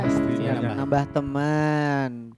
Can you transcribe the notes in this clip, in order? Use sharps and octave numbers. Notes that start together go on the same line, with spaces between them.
C#3 G#3 C#4 E4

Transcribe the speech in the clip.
pasti. Iya, banyak. nambah. nambah teman